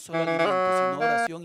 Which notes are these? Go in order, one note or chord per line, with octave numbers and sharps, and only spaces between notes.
E3
E3
E3
G#3
F#3
A#3